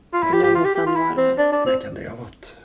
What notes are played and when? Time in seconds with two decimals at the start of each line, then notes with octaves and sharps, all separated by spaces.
0.13 F4
0.22 E4
0.33 G4
0.43 G4
0.55 F4
0.65 G4
0.75 G4
0.86 F4
0.96 E4
1.17 C4
1.37 D4
1.52 D4
1.66 C4